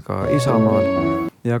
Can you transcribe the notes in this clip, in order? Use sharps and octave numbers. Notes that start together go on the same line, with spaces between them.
B2 C#5
A3 E4
F#2 C#5
E3 B3 E4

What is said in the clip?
ka Isamaal ja